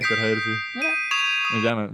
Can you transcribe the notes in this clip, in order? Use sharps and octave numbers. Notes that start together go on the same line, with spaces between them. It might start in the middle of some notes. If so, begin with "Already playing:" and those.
D#6 G6 B6 C7 D7
D#7
C#6 D#6 G#6 E7 F7
D#6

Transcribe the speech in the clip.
Víctor Javier, sí. Mira. Me llaman.